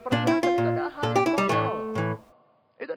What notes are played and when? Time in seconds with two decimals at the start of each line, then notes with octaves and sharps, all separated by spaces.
0.12 A#2 D4
0.27 E4
0.43 F4
0.58 A#2
1.03 A#2 A4
1.16 G4
1.26 E4
1.38 G3
1.49 A2 E3 A3
1.95 A2 E3